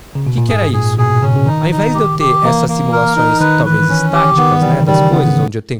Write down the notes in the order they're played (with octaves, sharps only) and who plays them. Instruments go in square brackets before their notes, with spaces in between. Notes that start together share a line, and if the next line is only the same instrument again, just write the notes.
[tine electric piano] C#3
B2
A#2
[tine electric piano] G#2 [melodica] G#4
[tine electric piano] A#2 [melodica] G#4
[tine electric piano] B2 [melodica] G#4
[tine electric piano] C#3 [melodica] C#4
[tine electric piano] C#3
[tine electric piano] D#3 [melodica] D#4
[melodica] D#4
G4
G4
[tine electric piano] E3 [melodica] A#3
[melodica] A#3
A#4
D#4
[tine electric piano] D#3 [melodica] B4
[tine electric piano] E3 [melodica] B4
[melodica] C#4
G4
[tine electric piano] C#3
[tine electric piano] D#3 [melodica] B3
[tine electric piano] E3 [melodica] G3
[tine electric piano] C#3
[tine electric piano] D#3 [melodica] G3
[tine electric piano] C#3 [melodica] B3